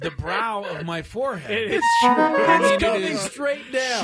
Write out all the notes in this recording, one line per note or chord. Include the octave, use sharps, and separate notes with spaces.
A#5
B3
D#4
C#5
E4
C#5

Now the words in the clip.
the brow of my forehead. It is true. I It's mean, coming it is straight down.